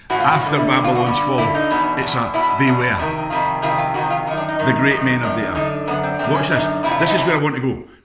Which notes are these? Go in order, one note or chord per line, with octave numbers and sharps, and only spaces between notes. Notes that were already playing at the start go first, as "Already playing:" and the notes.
A2 E3 F#4
F4
F#4
G2 D3
E4
G2 D3
F4
F#4
G2 D3
G2 D3 E4
D#4
E2 B2
E2 B2
E2 B2 E4
E2 B2
F2 C3 D#3
F2 C3 D#3 F4
F2 C3 D#3 F4
F4
F2 C3 D#3 F#4
F4
F#2 D#3 D#4
D4
D#4
F#2 D#3
F#2 D#3
F#2 D#3 D4
F#2 D3 D#4
F#2 D3 B3
C4
F#2 D3 C4
C#4
F#2 D3 D#4
F2 C3 E3 E4
F4
E4
D#4
C3 E3 C#4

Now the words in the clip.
After Babylon's fall, it's a they were the great men of the earth. Watch this. This is where I want to go.